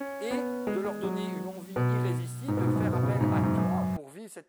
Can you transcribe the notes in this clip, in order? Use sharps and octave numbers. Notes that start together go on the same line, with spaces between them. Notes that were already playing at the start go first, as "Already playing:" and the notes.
Already playing: C#4
B3
G#3
G#3
F#3
B2
G#2
B2
G#2
F#2
G#2
B2
C#3
G#2
F#2
G#2
F#2